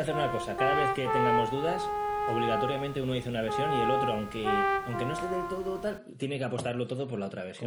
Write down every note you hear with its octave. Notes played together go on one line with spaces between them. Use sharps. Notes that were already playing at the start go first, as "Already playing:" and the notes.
F4
G4
A4
G#4
G#4
G4
F4